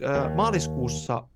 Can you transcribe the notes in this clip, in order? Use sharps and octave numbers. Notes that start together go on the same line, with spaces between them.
D#2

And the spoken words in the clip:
äh, maaliskuussa